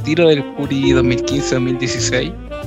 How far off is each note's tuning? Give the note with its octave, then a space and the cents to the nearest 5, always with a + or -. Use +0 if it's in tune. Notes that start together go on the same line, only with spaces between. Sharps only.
F4 -20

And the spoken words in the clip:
tiro del Curi 2015-2016,